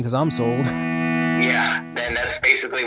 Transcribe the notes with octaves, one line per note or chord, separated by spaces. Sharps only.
E3 B3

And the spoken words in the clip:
because I'm sold. Yeah, then that's basically